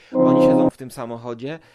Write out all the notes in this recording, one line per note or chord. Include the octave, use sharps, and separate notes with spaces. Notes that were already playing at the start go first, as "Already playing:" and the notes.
C#3 F3 C4 D#4 C5